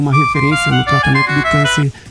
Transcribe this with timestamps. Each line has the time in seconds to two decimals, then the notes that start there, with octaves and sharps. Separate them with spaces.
0.13 D6
0.35 C6
0.51 F5
0.72 F#5
0.87 D5
1.03 G#5
1.15 C6
1.28 F#4
1.44 E5
1.64 B4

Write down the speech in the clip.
uma referência no tratamento do câncer